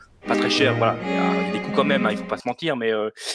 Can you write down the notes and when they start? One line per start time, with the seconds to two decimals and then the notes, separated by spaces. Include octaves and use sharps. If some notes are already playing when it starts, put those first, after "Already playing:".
0.26 G#3 B3 D#4 G4 G#4
0.61 A#2 A#4 D#5
0.99 F#3 G#3 C#4 G#4 D5 D#5
1.60 F#3 G#3 C4